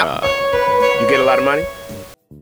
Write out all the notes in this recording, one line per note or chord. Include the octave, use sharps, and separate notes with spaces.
C#5
B4
C#5
C#5